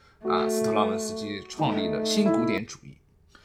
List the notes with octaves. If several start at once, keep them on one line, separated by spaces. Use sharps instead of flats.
A3 F#4
A3 D#4
E4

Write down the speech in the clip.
啊，斯特拉文斯基创立了新古典主义。